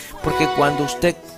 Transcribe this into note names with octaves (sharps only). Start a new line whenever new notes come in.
F#4 B4 F#5